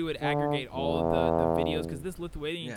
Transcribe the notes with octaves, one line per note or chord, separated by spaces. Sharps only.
D3
E2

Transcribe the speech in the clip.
would aggregate all of the the videos because this Lithuanian Yeah.